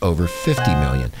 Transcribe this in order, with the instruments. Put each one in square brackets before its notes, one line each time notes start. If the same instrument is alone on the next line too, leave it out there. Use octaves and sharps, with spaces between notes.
[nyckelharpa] C5
[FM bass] B2 [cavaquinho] D#5 G#5 [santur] F#5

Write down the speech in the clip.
over 50 million.